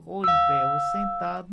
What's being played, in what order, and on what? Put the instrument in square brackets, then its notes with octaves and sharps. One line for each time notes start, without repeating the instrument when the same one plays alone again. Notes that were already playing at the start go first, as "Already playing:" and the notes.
[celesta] F5 E6